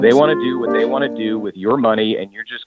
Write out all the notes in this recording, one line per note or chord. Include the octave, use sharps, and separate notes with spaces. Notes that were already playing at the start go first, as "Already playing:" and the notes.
Already playing: G#3 C4
F4
A#3 D4 G4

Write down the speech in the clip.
They want to do what they want to do with your money, and you're just